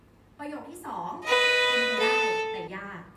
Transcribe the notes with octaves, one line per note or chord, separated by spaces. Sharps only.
B4 D#5
A4